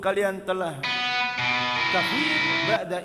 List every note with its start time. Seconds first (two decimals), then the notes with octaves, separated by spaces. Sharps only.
0.84 B3
1.39 B2
1.76 E4 A#4